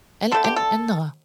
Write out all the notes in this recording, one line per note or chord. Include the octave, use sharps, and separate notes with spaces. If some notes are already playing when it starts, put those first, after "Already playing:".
D3 A3 A4
G4
A4